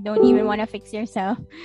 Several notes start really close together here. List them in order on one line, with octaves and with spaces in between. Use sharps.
A4 G4 B3